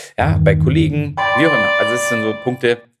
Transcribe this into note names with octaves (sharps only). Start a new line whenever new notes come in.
E2 G2 D#3
D5 G5 B5 C6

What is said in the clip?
ja, bei Kollegen, wie auch immer. Also es sind so Punkte,